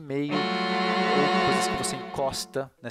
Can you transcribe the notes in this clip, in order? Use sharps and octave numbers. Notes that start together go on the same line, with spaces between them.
F#3 G3 A3 F4 F#4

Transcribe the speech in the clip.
meio, ou coisas que você encosta, né?